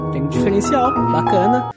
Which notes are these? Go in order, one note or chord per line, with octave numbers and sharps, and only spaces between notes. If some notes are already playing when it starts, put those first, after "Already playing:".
Already playing: E2 D#3 C#6
E2 B2
E6
D#6
A#2 A#5
G#5
F#5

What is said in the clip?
Tem um diferencial. Bacana.